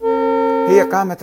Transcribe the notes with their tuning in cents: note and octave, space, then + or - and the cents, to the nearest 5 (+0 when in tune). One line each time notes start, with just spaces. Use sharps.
C4 +45 A#4 -40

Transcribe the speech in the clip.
هي قامت